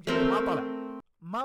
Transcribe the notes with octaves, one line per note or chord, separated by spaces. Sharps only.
A3 C4 A#4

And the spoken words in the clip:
جي إف ما طلع. ما